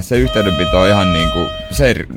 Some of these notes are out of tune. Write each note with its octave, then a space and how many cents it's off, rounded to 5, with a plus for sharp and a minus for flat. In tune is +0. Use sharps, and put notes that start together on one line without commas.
D#5 +20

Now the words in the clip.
Se yhteydenpito on ihan niinku, se ei,